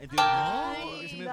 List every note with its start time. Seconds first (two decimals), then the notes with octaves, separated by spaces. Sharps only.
0.18 A#4 G5 A5 D6